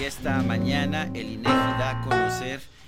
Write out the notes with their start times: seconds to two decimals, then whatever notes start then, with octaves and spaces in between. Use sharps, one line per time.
0.21 G#1 F#3 C4
1.45 A#1 A2 C4 E6
2.11 F#4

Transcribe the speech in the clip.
y esta mañana el INEGI da a conocer